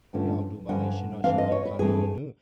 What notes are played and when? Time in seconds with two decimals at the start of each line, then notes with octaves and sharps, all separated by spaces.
0.13 G2 D3 F3 A3 C#4
0.69 G2 D3 F3 C#4 F#5
1.24 G2 E3 A3 C4 F5
1.38 D#5
1.52 C#5
1.65 B4
1.79 G2 E3 A3 C4 G#4